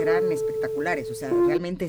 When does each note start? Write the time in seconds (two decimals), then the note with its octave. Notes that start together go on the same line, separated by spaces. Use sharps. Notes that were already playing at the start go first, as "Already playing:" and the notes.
Already playing: A4
1.31 F4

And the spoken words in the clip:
eran espectaculares. O sea, realmente